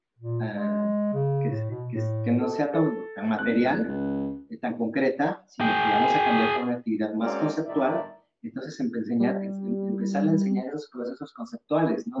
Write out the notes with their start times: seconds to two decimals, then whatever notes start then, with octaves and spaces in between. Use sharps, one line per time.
0.19 A#2
0.53 G#3
1.14 C#3
1.50 A2
1.70 B2
1.93 A2
2.40 A4
2.74 A4
3.39 G#1 F#6
3.88 C#2
5.61 G#4 G5
7.20 G#3 A#3 C4 C#4 F#4 D5
7.66 G1 A2 D#3 D5 E5
9.19 G3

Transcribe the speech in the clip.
ah, que, que, no sea tan, material, eh, tan concreta, sino que la vamos a cambiar por una actividad más conceptual, entonces enseñar, empezar a enseñar esos procesos conceptuales, ¿no?